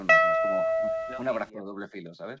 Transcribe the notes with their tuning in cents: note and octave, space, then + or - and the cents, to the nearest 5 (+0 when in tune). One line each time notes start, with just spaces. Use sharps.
E5 -20